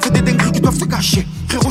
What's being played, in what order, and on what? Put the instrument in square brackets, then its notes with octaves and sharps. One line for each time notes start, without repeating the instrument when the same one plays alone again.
[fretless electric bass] D#3 F#3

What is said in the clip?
fait des dingueries qui doivent se cacher. Frérot,